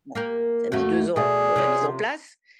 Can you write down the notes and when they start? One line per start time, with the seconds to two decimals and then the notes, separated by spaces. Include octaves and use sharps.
0.15 A#3 G4 A#4
0.72 F2 A3 A#3 F#4
1.16 B2 A3 G#4 D5
1.56 C3 F3 C#4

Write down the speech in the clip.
Bon, ça a mis deux ans pour la mise en place,